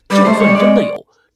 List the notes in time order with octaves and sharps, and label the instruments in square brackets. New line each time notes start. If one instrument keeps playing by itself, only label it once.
[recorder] G3 [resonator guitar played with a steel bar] B4
[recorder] A3 [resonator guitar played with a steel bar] C5
[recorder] G#3
[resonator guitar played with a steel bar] C#5
[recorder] G3
[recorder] G#3 [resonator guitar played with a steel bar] D5